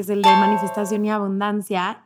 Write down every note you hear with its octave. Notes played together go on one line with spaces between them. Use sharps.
C5 C#5 E5 A5